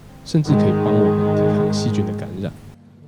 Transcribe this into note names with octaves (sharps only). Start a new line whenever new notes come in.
G#2 D#3 G#3